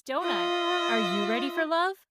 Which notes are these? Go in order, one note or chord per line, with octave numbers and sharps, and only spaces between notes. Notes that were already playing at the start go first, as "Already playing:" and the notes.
F4 D#5 E5